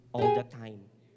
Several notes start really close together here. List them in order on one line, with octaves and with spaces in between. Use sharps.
G4 G#4 G#5